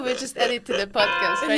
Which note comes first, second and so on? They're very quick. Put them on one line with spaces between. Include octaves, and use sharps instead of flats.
B4 F4 C5